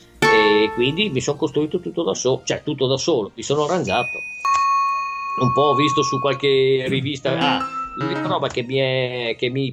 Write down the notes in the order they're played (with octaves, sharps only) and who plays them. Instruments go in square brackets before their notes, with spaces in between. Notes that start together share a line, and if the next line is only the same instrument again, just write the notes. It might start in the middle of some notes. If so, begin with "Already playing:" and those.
[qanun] A4 C#6
[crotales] D#7
C#6
[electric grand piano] E3
C4
E6
C#3
D#4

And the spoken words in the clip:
e quindi mi sono costruito tutto da solo cioè tutto da solo, mi sono arrangiato un po' ho visto su qualche rivista ah, l'unica roba che mi, è, che mi